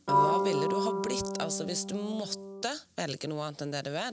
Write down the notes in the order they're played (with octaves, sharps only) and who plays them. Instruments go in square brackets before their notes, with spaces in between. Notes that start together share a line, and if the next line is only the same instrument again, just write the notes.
[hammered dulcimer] G3 F5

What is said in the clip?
Hva ville du ha blitt? Altså Hvis du måtte velge noe annet enn det du er.